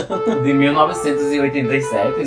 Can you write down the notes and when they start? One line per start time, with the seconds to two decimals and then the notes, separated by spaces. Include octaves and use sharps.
0.11 A4
0.49 A4
0.72 F4
0.80 G4
0.88 A4
1.64 A4
1.83 B4
2.01 A4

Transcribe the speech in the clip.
de 1987, né?